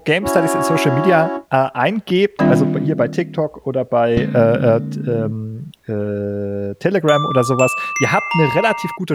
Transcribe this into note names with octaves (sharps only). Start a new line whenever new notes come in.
C#4 E4 F#4 C#5
D#3 G3 C4 D4 F4 E5
D3 G#3 A#3 C4
D6
E7
C7
A#5